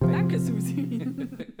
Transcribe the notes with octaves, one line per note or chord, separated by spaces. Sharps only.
C3 F3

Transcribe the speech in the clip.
Ein Danke, Glück. Susi.